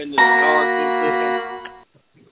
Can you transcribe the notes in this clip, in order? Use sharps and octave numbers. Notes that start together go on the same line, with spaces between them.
A#3 F#4 A#5 B5